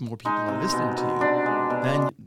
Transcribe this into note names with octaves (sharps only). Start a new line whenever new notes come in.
G#3 D#4
C3
B2
B2
C3 D4
G#3
B2
B2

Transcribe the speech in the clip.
more people are listening to you, then